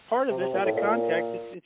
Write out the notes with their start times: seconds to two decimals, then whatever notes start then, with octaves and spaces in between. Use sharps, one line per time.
0.31 C3
0.42 C3
0.53 A#2
0.65 A2
0.76 A#2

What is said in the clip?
part of this out of context. It, it